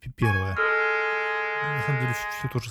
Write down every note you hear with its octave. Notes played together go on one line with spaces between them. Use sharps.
G#5 C#6
G#3 A4 E6 F6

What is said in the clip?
Первое, на самом деле все то же